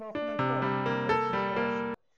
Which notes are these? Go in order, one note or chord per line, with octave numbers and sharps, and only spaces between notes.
D4
C3
G3
A#3
A4
G3
A#3